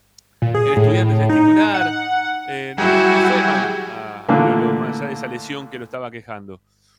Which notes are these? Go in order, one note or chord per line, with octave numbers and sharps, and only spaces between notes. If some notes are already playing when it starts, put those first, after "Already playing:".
A#2
G#4
A2
D#4
F#5
F#3 G3 E4 F#4 G#4
A#2 D3 E3 F3 A3 A#3